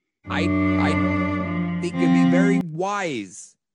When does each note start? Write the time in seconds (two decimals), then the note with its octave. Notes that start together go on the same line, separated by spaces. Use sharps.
0.28 F#2 D4
1.44 F3
1.91 F3 C4